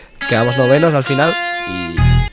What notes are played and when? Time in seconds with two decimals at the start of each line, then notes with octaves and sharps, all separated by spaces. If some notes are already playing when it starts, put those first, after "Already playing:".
0.22 C#4
1.07 F4
1.98 E1 G#4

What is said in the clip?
quedamos novenos al final y